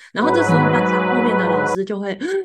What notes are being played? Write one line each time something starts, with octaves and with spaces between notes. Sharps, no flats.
G#2 F#3 B4
B4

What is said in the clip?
然后这时候班上后面的老师就会。